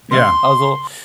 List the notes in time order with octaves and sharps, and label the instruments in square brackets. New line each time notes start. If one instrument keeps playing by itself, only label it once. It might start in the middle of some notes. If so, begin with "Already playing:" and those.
[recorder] C6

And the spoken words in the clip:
Ja. ja. Also